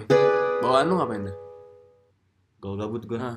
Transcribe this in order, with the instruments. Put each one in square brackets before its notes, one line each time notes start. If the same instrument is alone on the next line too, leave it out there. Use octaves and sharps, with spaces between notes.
[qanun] G#4 B4 D5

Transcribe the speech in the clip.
ya? Bawaan lu ngapain dah? Kalau gabut gue Ah.